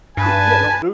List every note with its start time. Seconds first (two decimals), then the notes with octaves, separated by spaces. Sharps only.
0.17 G2 B4 G#5 A5